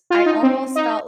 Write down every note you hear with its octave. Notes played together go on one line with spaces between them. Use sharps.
F4
D#4
C4
D#4